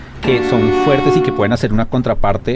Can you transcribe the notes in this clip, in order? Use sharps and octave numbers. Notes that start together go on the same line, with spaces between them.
G3 A#3 D4 F#4 A5 A#5